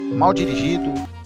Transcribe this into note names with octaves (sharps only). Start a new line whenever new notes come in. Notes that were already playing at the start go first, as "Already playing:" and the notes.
Already playing: C#4 G4
B4
C#4 G4 D5
E5
F#5